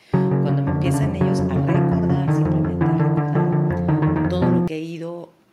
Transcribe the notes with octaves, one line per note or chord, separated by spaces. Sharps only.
C#3 F#3
C#3
C#3
F2 D3
C#3
D3
F2
C#3 F#3
F2
C#3
E3
C#3 F3
F2
C#3
D3 D#3
F2
F2
D3 E3
D3
D3
D3 F3
D3
F2
D3 D#3
D#3
F2
D#3
F2
B2 F3